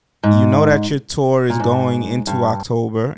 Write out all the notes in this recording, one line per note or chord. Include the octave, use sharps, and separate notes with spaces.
G#2
A#2
G#2
G2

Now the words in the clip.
You know that your tour is going into October.